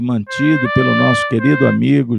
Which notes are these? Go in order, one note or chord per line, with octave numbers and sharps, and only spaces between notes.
C5
D5
C5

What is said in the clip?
mantido pelo nosso querido amigo